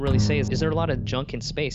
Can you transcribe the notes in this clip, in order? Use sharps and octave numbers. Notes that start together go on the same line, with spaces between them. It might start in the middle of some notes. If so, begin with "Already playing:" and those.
E2 G#2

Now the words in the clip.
really say, is, is there a lot of junk in space?